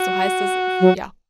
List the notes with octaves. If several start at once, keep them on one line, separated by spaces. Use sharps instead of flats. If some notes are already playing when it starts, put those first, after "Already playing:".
Already playing: F#4
F#3